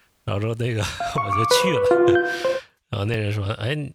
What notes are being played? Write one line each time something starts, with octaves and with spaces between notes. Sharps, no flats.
F5
C#6
D6
B4
F4
G6
C5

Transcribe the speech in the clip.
然后说那个我就去了，然后那人说：“哎，